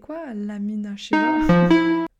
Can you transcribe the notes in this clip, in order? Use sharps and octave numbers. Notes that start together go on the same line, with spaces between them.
D#4
F3
E4